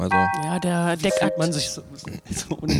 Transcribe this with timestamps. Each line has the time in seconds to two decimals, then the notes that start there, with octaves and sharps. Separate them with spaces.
0.11 G5 A#5 C#6 G6 B6 D#7
1.10 C5 D#5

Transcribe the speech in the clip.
Also Ja, der Wie Deckakt. man sich so, so